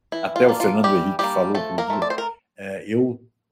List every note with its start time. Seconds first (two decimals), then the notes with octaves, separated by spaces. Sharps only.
0.12 E3 E4
0.36 F4
0.49 A#3 D4
0.60 F4
0.83 E3 G3 G4
1.19 G3 A#3 D4 G4
1.55 F3 A3 A4
1.78 A#3 A#4
1.90 A3 C4
2.02 D5
2.10 C5
2.18 A#4